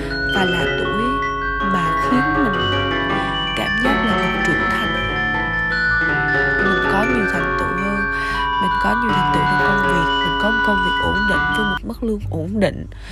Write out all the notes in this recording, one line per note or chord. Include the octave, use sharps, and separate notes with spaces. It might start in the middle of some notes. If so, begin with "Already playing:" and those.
Already playing: C#3 E3
F#6
G7
B2
E7
C#3
B6
C#6
C#6
B6
G6
C#3 C#6
C#6
E3
B6
C#3
D3
G6
C#3 D6
B2 F#7
C#3 D7
E3 A6
E3 G3 D6
F#7
D7
A6
F#3 A3 E6
G7
F#3 A3
D7
E3 G3
A6
E3
F#3 E6
G7
E3
D7
D3
A6
E3 A5
A6
F#6
D6
E3
D3 A5
A6
C#3
F#6
B2
D6
C#3 A5
D7
B2
G6
C#3
C#6
A5
D7
G6
C#6
B5
B5
F#6
D6
D3 B5
B5
D3
F#6
C#3
D6
C#3 B5
F#7
B6
F#6
B5
F#7
B6
F#6
D3 D6
G7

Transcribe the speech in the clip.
và là tuổi mà khiến mình cảm giác là mình trưởng thành mình có nhiều thành tựu hơn. Mình có nhiều thành tựu trong công việc, mình có một công việc ổn định với một mức lương ổn định,